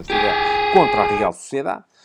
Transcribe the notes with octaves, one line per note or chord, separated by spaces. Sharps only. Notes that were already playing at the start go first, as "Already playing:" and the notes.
G4 G#4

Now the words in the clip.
estiver, contra a Real Sociedade.